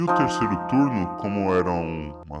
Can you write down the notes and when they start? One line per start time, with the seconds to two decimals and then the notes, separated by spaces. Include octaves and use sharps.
0.07 F3 D#4